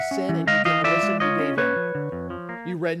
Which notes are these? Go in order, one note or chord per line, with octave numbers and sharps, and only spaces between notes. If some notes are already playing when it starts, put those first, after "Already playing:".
Already playing: E5 F#5
C#4
E3
G#3 D#5 F5
E3 D#5 F5
F4 D5 E5
G#3
F4 C#5 D#5
C#4
A#3 B4 C#5
F3
D3
F2
F3
A#3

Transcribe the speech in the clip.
sin and you didn't listen, you gave in. You read